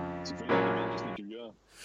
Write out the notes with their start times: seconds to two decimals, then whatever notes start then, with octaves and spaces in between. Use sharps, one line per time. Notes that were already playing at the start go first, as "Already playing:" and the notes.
Already playing: F2 C#3 F3
0.49 A#1 A#2 F#3 A#3 C#4